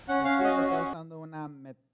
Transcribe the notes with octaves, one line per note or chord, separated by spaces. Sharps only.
C#4 F#5
C#4 F5
F#4
D#5
C#4
F#4